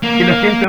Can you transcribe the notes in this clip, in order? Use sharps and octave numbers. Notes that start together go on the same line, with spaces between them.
A#3